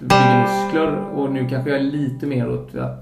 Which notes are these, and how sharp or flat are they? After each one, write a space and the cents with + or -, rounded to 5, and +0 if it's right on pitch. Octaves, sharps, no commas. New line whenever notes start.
G3 +10 C5 +0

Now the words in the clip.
bygga muskler och nu kanske jag är lite mer åt att,